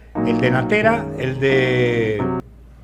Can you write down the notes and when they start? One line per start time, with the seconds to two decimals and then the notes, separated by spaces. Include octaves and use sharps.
0.15 A#2 F#3 A#3 D#4
0.82 F#2 D#3 G#3 C#4 G#4
1.49 C3 F#3 A#3 D#4 F#4
2.19 C3 F#3